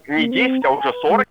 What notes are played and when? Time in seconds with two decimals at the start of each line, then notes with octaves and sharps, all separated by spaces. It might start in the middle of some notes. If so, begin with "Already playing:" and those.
0.16 A#3
0.31 C4
0.62 A#5
0.79 G#5
0.92 B4
1.09 G#3